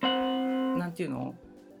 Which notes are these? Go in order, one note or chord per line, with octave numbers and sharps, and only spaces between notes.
C4 C5 F#5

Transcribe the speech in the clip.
なんていうの